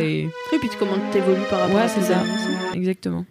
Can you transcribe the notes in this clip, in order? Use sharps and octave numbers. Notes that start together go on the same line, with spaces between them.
B4
G#3
C4
D#5
A3
A6
F#3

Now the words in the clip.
Et... Et puis comment t'évolues par rapport Ouais, à c'est tes ça. amis aussi. Exactement.